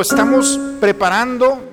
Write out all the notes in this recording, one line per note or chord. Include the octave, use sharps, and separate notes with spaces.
C#4 F6